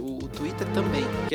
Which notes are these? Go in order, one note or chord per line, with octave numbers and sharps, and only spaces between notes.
G#2 F3 G#3 A4
A#4